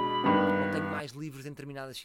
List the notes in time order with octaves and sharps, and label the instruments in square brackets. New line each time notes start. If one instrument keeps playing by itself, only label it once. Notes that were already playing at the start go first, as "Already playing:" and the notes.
Already playing: [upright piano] B2 G#3 D4 [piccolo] B5
[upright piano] G2 D#3 B3